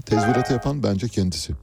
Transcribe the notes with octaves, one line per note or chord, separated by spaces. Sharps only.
G#4
F5
G5
F#5
D#5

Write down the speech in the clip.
Tezviratı yapan bence kendisi.